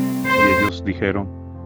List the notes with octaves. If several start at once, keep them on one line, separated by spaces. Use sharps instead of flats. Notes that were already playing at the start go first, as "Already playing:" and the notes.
Already playing: C3 G3 C4
C5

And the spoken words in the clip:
Y ellos dijeron,